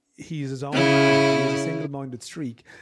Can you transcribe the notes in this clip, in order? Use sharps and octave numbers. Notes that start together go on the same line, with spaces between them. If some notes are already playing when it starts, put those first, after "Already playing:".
C#3 E4